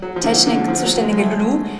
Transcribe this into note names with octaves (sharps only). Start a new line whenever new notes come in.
F#3
F3
D3
D3
D3
F3
F#3
G#3
G#3
A3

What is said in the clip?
Technik-zuständige Lulu.